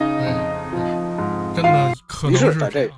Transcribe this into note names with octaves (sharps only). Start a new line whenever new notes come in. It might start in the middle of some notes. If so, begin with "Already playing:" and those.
Already playing: C#3 D#4 D#5
F2
F3
G#2
G#2 F4 F5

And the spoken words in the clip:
对对，真的可能是在这。